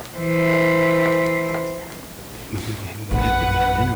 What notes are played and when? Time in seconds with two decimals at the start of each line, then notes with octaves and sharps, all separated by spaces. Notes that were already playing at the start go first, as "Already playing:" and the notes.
0.18 E3 C5
3.11 A#1 F#2 B4 F#5